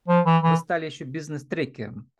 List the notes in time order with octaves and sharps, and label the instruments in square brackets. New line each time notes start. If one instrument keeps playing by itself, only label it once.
[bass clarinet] F3
E3
E3